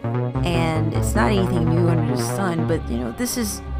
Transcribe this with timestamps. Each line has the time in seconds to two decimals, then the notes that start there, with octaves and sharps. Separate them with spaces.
0.04 A#2
0.14 B2
0.35 C3
0.54 B2
0.76 A2
0.95 A2
1.15 A#2
1.26 B2
1.37 A#2
1.46 B2
1.56 A#2
1.67 B2
1.77 A#2
1.88 B2
1.98 A#2
2.09 B2
2.19 A#2
2.29 B2
2.38 A#2
2.58 A#2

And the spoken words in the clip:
And it's not anything new under the sun, but you know, this is